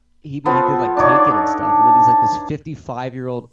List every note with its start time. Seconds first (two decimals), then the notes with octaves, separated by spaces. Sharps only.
0.46 F3 B3 A4
0.97 D4 D#4 C#5 D5
1.31 A4
1.62 A5